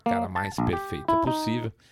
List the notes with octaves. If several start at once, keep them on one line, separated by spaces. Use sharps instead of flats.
A#3
A5
A#1
G4
E4
D#4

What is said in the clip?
cara mais perfeita possível.